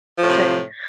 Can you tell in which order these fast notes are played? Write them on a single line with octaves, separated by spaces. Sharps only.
F3 A2 C3